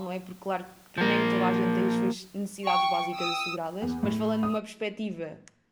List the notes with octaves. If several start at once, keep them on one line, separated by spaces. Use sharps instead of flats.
F3 A#3
G5 C#6
D#6 E6
E2
A2
D#6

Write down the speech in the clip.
não é? Porque, claro que nem toda a gente tem as suas necessidades básicas asseguradas, mas falando de uma perspectiva